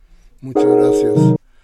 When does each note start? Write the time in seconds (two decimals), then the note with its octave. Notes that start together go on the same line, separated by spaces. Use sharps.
0.55 D#4 G#4 A#4 C#5 F#5
1.15 C3 D#3 F#3 D#4 A#4